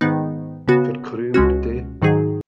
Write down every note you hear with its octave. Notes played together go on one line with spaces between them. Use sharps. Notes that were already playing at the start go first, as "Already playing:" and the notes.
G#2 D#3 B3 D#4
C#3 B3 F#4
C#2 B2 G#3 C#4 F#4
G#2 D#3 F#3 D#4 G#4